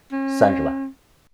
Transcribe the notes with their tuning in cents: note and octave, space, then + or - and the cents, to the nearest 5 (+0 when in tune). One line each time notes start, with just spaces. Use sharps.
C#4 -40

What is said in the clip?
三十万。